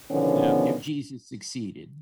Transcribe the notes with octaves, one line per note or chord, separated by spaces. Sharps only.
B2 D3 D#3 F3 B3 C#4